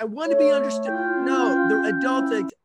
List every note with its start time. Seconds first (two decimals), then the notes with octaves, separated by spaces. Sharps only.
0.25 A3 C#5
0.88 E4 F4 G5
1.15 C#4
2.02 E4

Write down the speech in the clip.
I want to be understood. No, the adult